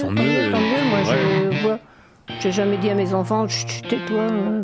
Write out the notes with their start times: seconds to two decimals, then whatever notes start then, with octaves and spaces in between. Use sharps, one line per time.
0.17 D4
0.55 C#4 E4
0.74 D#3 A4
1.10 D#3 E3
1.51 D3 D4
2.30 A#2 G5
3.84 F3